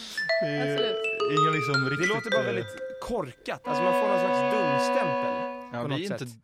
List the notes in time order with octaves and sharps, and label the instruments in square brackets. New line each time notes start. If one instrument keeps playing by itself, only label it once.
[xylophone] A6
E5
A4
E7
G#4
D#6
D7
F6
B6
C5
[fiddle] B3 C#5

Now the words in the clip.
Det är Absolut. Ingen liksom det riktigt... låter bara eh, väldigt korkat, alltså man får någon slags dumstämpel. Ja, på vi, är något inte, sätt.